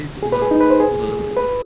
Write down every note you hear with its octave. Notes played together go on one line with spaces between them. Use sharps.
G#4
B4
G#4
D#4
B4
C5
G#4
B4